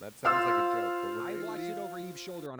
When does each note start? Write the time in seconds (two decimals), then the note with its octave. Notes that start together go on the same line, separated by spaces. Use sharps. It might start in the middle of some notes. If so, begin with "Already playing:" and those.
0.25 F4 C5 F5 E6